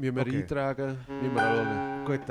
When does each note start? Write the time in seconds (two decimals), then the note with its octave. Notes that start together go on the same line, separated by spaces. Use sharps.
1.09 C#3
1.38 G5 F#6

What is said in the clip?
wir, wir Okay. eintragen, müssen wir auch schauen. Gut,